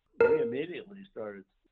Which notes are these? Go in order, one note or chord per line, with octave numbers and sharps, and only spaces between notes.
A#4